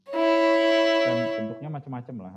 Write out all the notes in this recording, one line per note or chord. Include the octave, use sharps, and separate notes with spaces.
E4 C#5